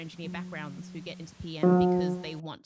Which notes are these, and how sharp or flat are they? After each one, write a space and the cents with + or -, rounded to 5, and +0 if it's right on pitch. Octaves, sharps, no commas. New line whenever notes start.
F#3 -35
F#3 -45